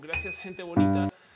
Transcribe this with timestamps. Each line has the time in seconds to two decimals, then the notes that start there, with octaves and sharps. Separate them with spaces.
0.13 D#7
0.76 G2